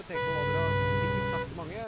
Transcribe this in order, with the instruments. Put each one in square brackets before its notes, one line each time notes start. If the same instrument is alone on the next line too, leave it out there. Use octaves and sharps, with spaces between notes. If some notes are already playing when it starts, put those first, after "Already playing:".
[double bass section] B1 G2 C#3 [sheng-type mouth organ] B4